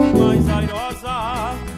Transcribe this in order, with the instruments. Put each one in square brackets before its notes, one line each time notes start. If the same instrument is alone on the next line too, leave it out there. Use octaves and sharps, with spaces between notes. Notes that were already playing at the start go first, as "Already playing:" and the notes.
Already playing: [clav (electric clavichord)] C4 D4
[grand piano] B2 G#3 B3
D#2